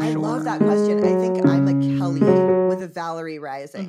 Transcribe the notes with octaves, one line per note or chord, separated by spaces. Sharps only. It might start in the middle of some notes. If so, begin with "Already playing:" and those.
Already playing: D#3
G#3
F#3
C#3
G#3
F#3
F#3